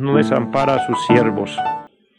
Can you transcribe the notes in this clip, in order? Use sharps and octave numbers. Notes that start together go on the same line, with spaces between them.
A2 A3 E4
A5
F#5
B5
D3 A3 D4 A5
F#5
A5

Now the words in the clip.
no desampara a sus siervos.